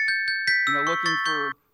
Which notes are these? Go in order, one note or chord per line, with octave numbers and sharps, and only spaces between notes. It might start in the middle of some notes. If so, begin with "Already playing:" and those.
Already playing: A6 C#7
G6
G6
G6 B6
E6
C#6
C#6 A6
C#6 G6